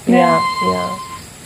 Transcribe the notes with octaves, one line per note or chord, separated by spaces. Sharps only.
C6